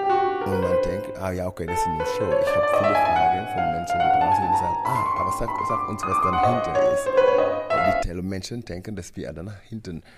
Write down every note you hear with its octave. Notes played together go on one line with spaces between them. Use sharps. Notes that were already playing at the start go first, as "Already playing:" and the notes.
Already playing: G4
F#4
A#4
B4
C5
B4
A4
B4
C5
C#5
D5
D5
D#5
E5
G#5
G#5
F#5
F5
F5
F#5
F#5
A5
G#5
A5
A#5
B5
C6
C#6
C6
B5
C6
D6
D#6
D6
C6
F#5
D#5
C#5
C5
B4
C#5
D#5
E5
F5
E5